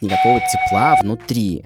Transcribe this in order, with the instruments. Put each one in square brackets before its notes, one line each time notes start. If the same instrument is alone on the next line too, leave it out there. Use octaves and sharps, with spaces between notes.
[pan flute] F#5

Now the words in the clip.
никакого тепла внутри.